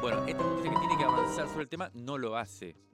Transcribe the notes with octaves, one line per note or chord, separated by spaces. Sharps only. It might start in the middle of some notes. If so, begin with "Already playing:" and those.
Already playing: C2 C#5 C#6
C3 C#5 C#6
E3 C5 C6
F#2 A#5
B5
A#5
D#3 B5
A#5
B5
G3 A#4 A#5